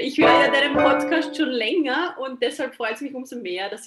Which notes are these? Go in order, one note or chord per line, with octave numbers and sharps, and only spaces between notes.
E4 A4 B4 D5 F#5 D6
D4 C5 F#5 D#6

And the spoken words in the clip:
Ich höre ja deinen Podcast schon länger und deshalb freut es mich umso mehr, dass